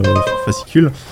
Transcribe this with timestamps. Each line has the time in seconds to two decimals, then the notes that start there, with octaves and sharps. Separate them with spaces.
0.04 C5
0.15 D#5
0.27 C5